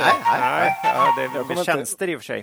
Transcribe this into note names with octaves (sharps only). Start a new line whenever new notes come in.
C#6
A#5
A5
F5
G5
A5
C#6
A#5